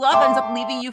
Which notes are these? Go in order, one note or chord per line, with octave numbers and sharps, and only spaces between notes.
E5 G5 A5 C6 D6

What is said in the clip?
love ends up leaving you